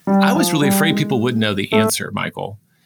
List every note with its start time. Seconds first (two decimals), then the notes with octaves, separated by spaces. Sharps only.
0.07 G3
0.35 F3
0.62 G3
0.90 G#3
1.72 A3